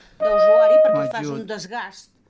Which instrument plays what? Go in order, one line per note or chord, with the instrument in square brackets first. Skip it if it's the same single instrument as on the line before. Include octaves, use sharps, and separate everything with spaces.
[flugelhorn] D#5